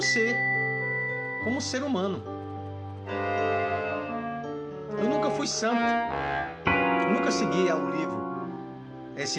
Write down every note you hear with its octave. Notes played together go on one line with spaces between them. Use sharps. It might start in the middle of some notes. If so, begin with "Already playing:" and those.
B6
G#3 G4 A4 C5 D#5 F5 A#5
A#3
G#3
A#3
C#2
F#3 C#4 F4 A#4 B4